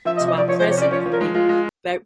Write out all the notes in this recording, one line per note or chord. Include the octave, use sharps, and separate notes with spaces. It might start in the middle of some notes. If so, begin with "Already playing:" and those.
F3 E5
D#5
C3
D#5
F3 D5
F3 C#5
C5
C3
C#5
C#4 D5
F3 C#5
F3
A#4
G#3
G#3 F4
G#3